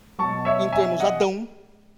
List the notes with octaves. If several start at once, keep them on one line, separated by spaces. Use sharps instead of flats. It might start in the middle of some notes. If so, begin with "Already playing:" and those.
B2 F#3 A5 C#6
C#5 E5
E5 G#5
D#5 F#5